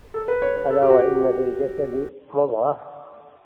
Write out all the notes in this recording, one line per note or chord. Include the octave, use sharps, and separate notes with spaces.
A4
B4
C#5
C#5
A4
G4
F#4
G4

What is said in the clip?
ألا وإن في الجسد مضغة